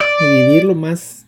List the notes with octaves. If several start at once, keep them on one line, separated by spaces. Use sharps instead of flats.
D5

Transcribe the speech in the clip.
Y vivirlo más,